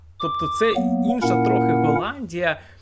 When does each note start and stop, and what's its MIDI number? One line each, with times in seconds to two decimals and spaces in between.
0.20 0.73 86
0.76 1.08 54
0.76 1.08 58
0.76 1.08 59
1.22 1.95 46
1.22 1.95 58
1.22 1.95 61
1.22 1.95 64
1.22 1.95 70
1.22 1.95 78